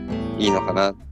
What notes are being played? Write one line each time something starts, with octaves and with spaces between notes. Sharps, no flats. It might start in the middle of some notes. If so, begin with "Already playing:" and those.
E2 A2 A3
G4 A#5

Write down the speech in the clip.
いいのかな